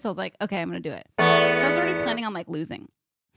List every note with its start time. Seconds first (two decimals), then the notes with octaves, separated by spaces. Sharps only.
1.18 E2 A3 B3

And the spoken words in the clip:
So I was like, okay, I'm going to do it. So I was already planning on like losing.